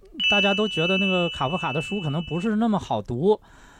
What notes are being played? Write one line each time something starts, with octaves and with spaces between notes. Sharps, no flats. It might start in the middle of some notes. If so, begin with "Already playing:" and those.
E7 F#7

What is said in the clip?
大家都觉得那个卡夫卡的书可能不是那么好读，